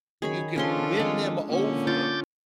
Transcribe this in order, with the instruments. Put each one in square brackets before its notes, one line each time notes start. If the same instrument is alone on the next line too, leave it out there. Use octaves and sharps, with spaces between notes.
[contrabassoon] F#2 [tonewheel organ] D#3 [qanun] G#4 C#5 B5
[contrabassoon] C#3 [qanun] F3 C#4 C6 [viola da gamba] D4 F4 A4
[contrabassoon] F2 [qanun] G#3 F5
[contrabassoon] A#2 [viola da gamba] D3 C#4
[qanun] F4 [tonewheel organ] D6 G6 A6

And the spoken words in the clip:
you can win them over